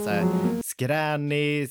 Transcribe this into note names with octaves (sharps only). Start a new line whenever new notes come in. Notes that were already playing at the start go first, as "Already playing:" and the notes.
Already playing: G#3
F3
F#3
G#3
A#3